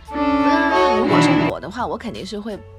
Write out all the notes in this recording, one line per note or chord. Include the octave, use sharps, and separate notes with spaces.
C#4 D4 A4
F#4 A4 C#5 D#5
B2 D#3 E3 D4 E4 F#4